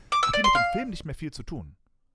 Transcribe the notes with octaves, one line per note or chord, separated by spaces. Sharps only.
D6
E6
D5
C6
F5